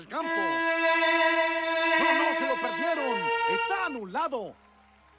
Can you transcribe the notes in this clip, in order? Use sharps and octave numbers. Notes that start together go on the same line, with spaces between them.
E4
E4
E4
A#4